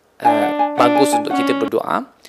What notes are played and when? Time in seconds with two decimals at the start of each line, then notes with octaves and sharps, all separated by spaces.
0.24 D4 G#5
0.42 F#5
0.59 G#5
0.77 D4 F#5
0.95 G#5
1.13 G#5
1.31 C#4 F#5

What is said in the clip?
uh, bagus untuk kita berdoa